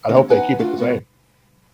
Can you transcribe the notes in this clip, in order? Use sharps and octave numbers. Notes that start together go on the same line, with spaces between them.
D3 G3 A3 A#3 C4
E2 B3 D#4 B4 F#5 G#5
A3 D4 F4 F#4
B2 G#3 B3 F#4